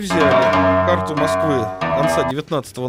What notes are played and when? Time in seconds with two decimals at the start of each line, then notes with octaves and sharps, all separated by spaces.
0.10 F#2
0.20 F#2
0.31 G#2
0.42 F#2
0.53 F#2
1.17 F#2
1.81 E2
2.03 E2